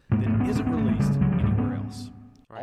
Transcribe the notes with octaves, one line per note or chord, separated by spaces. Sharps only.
G#2 G#3 A#3
A3 B3
A1
B3 C#4
G#2 C4 D4
B3 C#4
G#1 A3 B3
G#3 A#3
C#3 G3 A3
C#2 F#3 G#3
F3 G3
G#2 G3 A3
B3 C#4